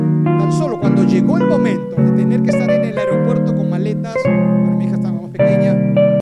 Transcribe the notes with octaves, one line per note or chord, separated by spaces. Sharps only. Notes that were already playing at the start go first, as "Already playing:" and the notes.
Already playing: D#3 F#3 A#3
F4
C#3 E3 G3 A#3
B4
C#3 F#3 A3
D5
C#5
D5
C5
D#3 G3 A#3
C5
C3 F3 G#3 C#5
C3 D#3 G3 A#3 D5
D5